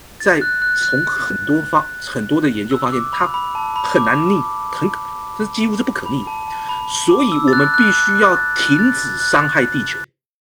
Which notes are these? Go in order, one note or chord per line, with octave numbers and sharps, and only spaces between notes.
A6
F#6
F#6
F#6
E6
D6
B5
B5
A5
B5
D6
B5
A5
A5
B5
D6
E6
A6
F#6
F#6
F#6
F#6
A6
F#6
A6
A6
F#6
A6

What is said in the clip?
在从很多方很多的研究发现，它很难逆，很。这几乎是不可逆的，所以我们必须要停止伤害地球。